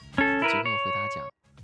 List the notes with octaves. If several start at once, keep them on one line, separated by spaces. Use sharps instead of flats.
C#4 A4
E4 A#4 B4
C#5